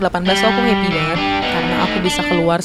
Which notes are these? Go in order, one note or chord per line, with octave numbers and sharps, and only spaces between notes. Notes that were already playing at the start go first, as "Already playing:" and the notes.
G3
E3
D4 G4
B3 D#4
A3 D#4
D4